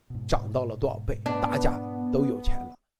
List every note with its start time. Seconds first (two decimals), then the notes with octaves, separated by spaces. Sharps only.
0.10 G#2 B2
1.26 B3 D4